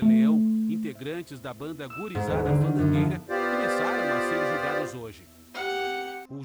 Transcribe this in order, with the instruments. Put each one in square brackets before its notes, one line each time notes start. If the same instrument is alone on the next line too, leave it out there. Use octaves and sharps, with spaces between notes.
[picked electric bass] A3
[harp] E6
G#2
D#1
D3
D#3
F#2
F3
[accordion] B3 F4 G4 C5 D5
[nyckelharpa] G4 F#5